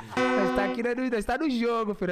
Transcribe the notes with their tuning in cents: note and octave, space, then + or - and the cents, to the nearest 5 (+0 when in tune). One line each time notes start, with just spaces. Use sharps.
C4 -45 F#4 +0 B4 +25